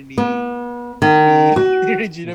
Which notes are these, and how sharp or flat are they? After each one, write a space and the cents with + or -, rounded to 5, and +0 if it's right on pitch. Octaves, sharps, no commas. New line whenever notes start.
B3 -35
D#3 -20
F#4 +25